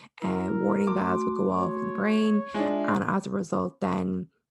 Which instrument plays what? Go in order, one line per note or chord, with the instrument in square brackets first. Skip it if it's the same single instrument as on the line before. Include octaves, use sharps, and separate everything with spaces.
[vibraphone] E4 [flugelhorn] A#4
[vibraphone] A3 F#4 C6 [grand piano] D6
[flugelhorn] C#5
[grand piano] G#3 D4 [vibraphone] F4 E5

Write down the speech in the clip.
Uh, warning bells would go off in the brain, and as a result, then